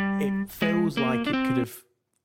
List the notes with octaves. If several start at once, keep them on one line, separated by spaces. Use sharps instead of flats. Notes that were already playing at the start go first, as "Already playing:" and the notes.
Already playing: G3
G#3
A#3
D4
C4